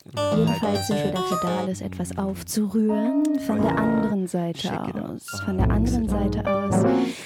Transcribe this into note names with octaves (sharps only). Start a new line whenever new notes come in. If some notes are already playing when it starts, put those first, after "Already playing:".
D4
E2
A#5
G2
G5
D3
F#4
D#5
G#2
C#4 D#5 E5 A#5
A#1 C#3 E3 A#4
F6
B1 F2 A2
B1 G#2 G#3
D5 D6
A2 C3 E3 F#3 G3 A3
F3 A#3 C4 C#4 F#4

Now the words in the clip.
Red Jedenfalls sind wir dafür da, alles etwas aufzurühren. Von Oh der anderen Seite aus. Oh, Von der mix anderen. Seite aus.